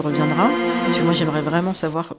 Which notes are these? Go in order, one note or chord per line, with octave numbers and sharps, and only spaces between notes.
F3 A#3 B3 C6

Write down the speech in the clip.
reviendras. parce que moi, j'aimerais vraiment savoir